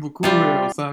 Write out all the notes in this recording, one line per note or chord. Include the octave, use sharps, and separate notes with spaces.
C3 G3 F4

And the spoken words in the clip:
beaucoup, euh, on s'en